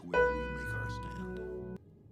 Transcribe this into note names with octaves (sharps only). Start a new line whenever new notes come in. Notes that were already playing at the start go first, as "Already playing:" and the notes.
B1 B4
B1
B1
A2
B1
B1
F#3
A3